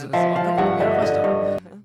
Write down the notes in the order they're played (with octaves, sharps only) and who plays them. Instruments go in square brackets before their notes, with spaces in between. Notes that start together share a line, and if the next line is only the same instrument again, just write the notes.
[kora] F3 [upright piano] E5
[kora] F3 [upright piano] F5
[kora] G2 [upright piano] F#5
[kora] D3 [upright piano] E5
[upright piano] D#5
[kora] D3 [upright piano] D#5
[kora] G2